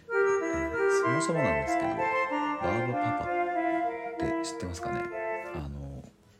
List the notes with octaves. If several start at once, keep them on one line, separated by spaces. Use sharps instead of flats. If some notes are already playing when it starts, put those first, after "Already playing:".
G4 A#4 F6
E6
E4 E6
G4 A#4 F6
E4 C6
A4 C5 E5
E4 F5
G5
A4 C5 A5
C6
D4 A#5
F4 C5 G5
D4 F5
F4 C5
E4
A#4
E4
A#4
F4 F5
A4 C5 E5
F4 D5